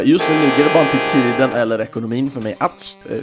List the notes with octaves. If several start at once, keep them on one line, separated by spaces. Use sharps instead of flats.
D3 D#3 F3 A3 G4 G#4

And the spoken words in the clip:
Uh, just nu ligger det bara inte i tiden eller ekonomin för mig att uh,